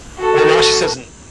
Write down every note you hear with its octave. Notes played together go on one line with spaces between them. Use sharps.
F#4 A4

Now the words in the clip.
Or Rashi says in